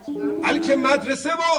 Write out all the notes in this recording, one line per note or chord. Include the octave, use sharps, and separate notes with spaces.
D4
G#4
D4
D#4
E4